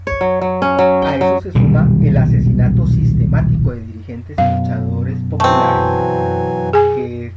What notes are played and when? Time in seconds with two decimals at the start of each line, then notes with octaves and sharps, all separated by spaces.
0.07 C#5
0.21 F#3
0.41 F#3
0.62 C#4
0.79 F#3
1.02 G5
1.21 F#3
1.55 D#1 B1 D#3 G3
4.38 F#2 B2 F5
5.40 E3 F#3 A3 C4 G#5
6.73 G#4 G#5